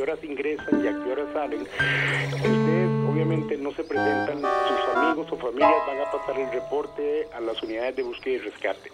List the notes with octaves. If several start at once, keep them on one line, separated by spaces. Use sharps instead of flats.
G6
D4
C#3 G6
A3
G#2 G5
C#3
F#4 G4 D5 D#5
B3 E4 F#4 F5
E3
D#5 E5 G#5 B5 C6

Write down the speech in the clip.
horas ingresan y a qué horas salen, si ustedes obviamente no se presentan, sus amigos o familias van a pasar el reporte a las unidades de búsqueda y rescate.